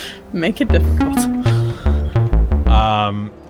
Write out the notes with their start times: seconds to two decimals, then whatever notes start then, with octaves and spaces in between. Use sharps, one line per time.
0.69 D#2
1.00 C#4
1.17 B3
1.46 A#2
1.86 D2
2.15 A#2
2.32 A1
2.51 D2
2.66 B1